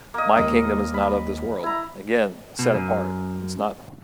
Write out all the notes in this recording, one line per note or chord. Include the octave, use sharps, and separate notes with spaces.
A#3 D#5
D#2 G#3 D#4
B5
E4 A#5
B2
F#2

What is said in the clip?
My kingdom is not of this world. Again, set apart. It's not,